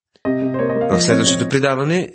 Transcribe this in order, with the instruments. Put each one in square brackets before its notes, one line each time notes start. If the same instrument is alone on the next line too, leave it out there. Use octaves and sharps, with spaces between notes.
[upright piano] C3 [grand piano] D#5
[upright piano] C3
[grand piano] C5
[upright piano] A#3 [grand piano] C#5
[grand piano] D#5
[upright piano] A#3
[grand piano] F5
[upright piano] F3 [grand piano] D#5
[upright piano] C4 [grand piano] C#5
[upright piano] C4 [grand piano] C#5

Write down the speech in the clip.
В следващото предаване